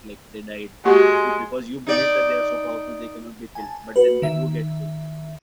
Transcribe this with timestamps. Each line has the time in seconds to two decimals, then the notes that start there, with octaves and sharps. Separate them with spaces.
0.85 G#3 A#3 F#4 G4
1.87 D#4 D5
3.55 G#5 A5
3.96 F#4 B4
4.22 D#3 E5